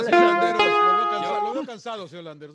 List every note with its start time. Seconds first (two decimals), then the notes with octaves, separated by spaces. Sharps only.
0.12 F4
0.59 G#4